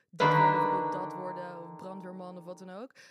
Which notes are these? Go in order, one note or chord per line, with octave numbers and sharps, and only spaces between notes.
D3 D#3 A#3 D4 B4